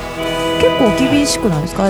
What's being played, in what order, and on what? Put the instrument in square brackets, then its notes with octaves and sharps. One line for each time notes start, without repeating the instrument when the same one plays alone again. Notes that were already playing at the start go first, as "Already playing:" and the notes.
[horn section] C3 D#3 E4 B4 D#5 B5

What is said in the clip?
結構厳しくないですか？